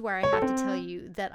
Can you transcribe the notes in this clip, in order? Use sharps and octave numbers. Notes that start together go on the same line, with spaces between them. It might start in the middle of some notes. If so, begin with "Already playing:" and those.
C#5
A4
C4